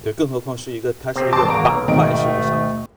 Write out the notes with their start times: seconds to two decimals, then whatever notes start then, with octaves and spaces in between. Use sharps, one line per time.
1.16 C3 C4
1.33 C#2 E3 G3 A5 C6 D6
1.48 G#1 A#3 F#4 A#5 D7
1.69 B1
1.88 G#1 D2 B2 D#3 A3 D#5 D7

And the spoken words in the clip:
对，更何况是一个它是一个板块式的上涨。